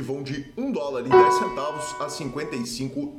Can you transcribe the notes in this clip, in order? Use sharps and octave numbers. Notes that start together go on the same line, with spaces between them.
F#4 B5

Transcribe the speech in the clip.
vão de 1 dólar e 10 centavos a 55